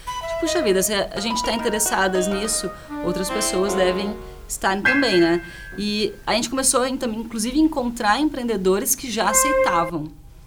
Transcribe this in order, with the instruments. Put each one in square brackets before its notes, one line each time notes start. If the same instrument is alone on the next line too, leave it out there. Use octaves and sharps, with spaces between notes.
[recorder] B5
E5
D#5
[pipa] F3
B5
A#4
D#3
F#4
D#4
C#3
D#5
[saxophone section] D4
C4 E4
F#3 G#3 C#4 F4 F#4 A#4
[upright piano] G6 G#6 B6 C7 D#7 E7
[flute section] C5